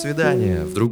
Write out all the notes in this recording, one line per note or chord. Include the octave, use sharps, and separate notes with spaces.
F#3